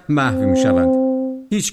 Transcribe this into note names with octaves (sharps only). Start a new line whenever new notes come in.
C4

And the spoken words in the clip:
محو می شوند. هیچ